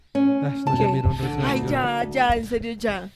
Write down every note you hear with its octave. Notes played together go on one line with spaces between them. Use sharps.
C#4
A5
D3
D2